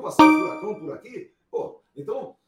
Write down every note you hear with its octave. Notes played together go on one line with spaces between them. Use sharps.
D#4 D6 D7